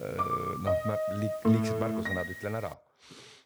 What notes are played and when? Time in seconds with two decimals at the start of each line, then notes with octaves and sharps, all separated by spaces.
0.19 D6
0.67 D#5
1.45 A2
2.05 A#6